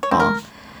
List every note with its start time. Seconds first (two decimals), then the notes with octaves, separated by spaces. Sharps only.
0.03 C#5
0.11 C4
0.20 A#4